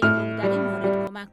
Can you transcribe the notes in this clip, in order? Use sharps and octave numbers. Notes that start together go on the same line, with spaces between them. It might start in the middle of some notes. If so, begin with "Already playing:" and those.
A2 F6
G3
G3